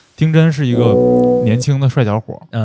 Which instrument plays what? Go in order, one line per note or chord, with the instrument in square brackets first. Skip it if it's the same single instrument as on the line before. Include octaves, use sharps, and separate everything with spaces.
[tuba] B1 [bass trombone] B3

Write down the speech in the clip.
丁真是一个年轻的帅小伙，嗯。